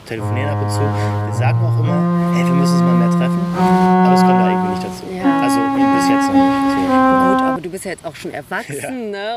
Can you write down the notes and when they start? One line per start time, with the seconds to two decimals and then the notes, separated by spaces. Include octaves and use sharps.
0.19 G#2
1.31 A#2
1.87 F3
3.54 F#3
5.22 C#4
5.77 C#4
6.33 C#4
6.89 C4